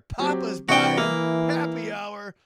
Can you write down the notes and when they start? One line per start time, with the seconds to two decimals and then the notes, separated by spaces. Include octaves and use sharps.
0.19 F#3 C4 G4
0.69 C3 E3 C4 D4 F#4 G5
0.98 A#3 E4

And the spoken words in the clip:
Papa's buying. Happy hour.